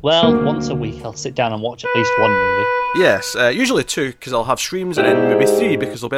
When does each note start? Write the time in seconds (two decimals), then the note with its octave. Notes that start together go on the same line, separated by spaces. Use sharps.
0.23 D2 A#3
1.85 B4
4.97 G#2 E4 G4 D5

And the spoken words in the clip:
Well, once a week I'll sit down and watch at least one movie. Yes, uh, usually two because I'll have streams, and then maybe three because there'll be